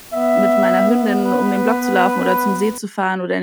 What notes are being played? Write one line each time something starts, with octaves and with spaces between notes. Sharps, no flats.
B3 E5
B4